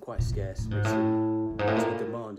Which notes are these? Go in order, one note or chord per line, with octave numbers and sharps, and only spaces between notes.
A#2
G#2
A2
G#2
A2
G2
G#2
A2
A#2